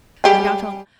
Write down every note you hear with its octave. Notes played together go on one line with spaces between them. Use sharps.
G3 G4 G#4